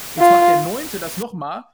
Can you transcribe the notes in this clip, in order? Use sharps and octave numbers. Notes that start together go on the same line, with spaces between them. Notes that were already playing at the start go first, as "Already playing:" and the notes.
F4